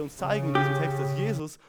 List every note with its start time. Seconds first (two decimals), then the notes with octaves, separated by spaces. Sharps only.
0.20 C#3
0.55 G4